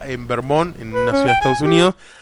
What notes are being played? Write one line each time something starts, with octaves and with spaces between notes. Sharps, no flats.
B4
C#4
G5
G#5
G4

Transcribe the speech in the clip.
en Vermont, en una ciudad de Estados Unidos,